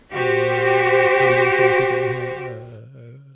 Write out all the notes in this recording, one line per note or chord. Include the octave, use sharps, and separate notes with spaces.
F#4 G4 C5